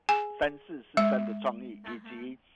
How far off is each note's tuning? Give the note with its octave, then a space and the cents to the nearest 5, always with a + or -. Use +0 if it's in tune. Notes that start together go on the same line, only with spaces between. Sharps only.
G#4 +0 G#5 +5
G#3 +0 E5 +0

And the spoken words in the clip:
三四四三的创意，以及